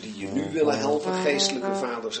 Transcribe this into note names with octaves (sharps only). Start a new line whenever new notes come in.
G2
A2
F#3
G3
G3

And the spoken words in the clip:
die je nu willen helpen, geestelijke vaders